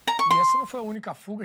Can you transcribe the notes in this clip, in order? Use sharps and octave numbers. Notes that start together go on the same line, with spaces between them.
A#5
C#6
C6